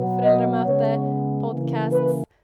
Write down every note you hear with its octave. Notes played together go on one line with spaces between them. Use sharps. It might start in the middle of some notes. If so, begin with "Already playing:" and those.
Already playing: B2 F#3 B3
D#5
C#3 G#3 B3 C#5
C#3 E3 A#3
B4